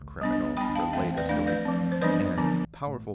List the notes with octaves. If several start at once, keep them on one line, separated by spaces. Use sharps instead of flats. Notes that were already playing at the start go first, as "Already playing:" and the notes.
G3 B3 D4
G3 B3 D4 G5 B5
F5 A5
E3 A3 C4 E5 G5
B4 D5
F3 A3 D4 D5 F5
B4 D5
F3 C4
C5
E3 G3 B3 D4 B4 D5
D3 F3 B3 D4